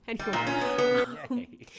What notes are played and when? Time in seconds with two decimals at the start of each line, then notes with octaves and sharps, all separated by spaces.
0.19 G3
0.33 A#2
0.47 C#4
0.61 B3
0.78 B3